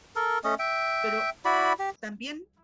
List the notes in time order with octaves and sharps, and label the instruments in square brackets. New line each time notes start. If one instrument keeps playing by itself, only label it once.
[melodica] A4 A#4
A3 C#4 D#5
E5 G5
E4 F#4 D5 B5
G4